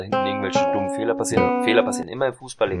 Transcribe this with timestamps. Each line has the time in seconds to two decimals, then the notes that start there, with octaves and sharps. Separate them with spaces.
0.12 C4
0.55 C#4
1.37 B3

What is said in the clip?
hinten irgendwelche dummen Fehler passieren. Ja. Fehler passieren immer im Fußball, mhm.